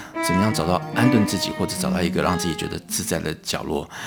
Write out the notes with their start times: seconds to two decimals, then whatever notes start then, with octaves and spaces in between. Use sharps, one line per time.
0.16 E4
0.52 D#3
0.93 B3 D4
1.25 D#4
1.72 F#3
2.20 G#4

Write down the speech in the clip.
怎么样找到安顿自己，或者找到一个让自己觉得自在的角落，